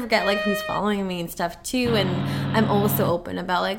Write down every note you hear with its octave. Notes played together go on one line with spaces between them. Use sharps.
D#5
G2 C#3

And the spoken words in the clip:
forget like who's following me and stuff too. And I'm always so open about like,